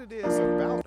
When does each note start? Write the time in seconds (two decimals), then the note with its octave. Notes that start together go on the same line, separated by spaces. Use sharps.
0.23 F3 A#3 D4